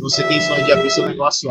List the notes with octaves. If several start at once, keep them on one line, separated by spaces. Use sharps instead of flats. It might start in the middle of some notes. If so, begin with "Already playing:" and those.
E5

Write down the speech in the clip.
você tem sonho de abrir seu negócio,